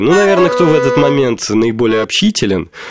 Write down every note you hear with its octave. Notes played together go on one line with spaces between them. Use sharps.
F#4
E4
C#4
B3
A3